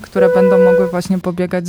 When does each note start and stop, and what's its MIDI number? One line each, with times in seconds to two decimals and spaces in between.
0.17 0.87 71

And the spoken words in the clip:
które będą mogły właśnie pobiegać